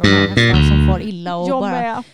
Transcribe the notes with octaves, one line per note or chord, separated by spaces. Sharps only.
G2
A#2
D2